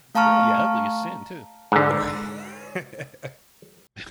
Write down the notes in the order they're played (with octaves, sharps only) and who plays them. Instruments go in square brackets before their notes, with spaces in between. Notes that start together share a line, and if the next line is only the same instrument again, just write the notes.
[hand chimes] A3 F5 A5 A#5 C#6 F6
[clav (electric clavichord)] G#2 D3